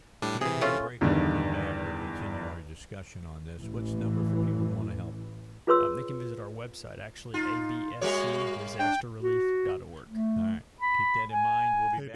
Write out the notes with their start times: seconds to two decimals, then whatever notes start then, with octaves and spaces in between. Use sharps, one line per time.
0.22 A2 G3 D4
0.41 C3 E3 G#4
0.61 A3 C#4 F4
1.01 E2 G2 D3 D#3
3.59 A1 E3
5.67 F4 G#4 B4 C#5 C6 E6
7.34 D#4 F4
8.01 G3 A#3 F#4 C#5
8.79 D4 G5
9.22 F#4
10.08 A3
10.81 B5
11.31 G#5